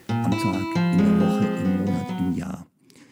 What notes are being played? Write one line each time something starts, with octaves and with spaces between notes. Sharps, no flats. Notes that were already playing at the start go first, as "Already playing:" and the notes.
A#2
E4
E4
F3
G#3
C4
F3
B3
B3
F#3